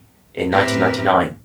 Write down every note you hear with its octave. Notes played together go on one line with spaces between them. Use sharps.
A2 C4 G4 A#4 B4 E5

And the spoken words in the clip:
in 1999.